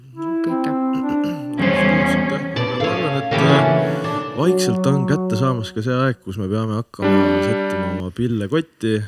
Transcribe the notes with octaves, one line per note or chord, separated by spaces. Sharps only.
E4
C4
D4
E2 G3 C#4 C5
B2 D5 A5
C#4 A4 F5
C#3 E3 A#3 G4 A4
F#3 C#4 D4
D4
F#3
G3 D4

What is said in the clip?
kõike. no absoluutselt jah, aga ma arvan, et äh, vaikselt on kätte saamas ka see aeg, kus me peame hakkama sättima oma pille kotti,